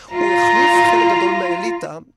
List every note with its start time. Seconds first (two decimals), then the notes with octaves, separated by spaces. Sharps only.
0.14 F4 A#5